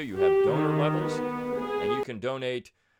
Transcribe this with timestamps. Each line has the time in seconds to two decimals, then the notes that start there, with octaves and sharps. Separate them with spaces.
0.15 G4
0.50 D#3
0.98 B3
1.54 G#4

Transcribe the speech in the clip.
You have donor levels, and you can donate